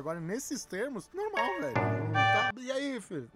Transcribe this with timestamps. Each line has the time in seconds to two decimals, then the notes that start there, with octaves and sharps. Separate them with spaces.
1.37 C#5 A#5
1.76 F#2 A2 D4
2.14 D5 G5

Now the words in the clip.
Agora, nesses termos, normal, velho. Não, tá, e aí, filho?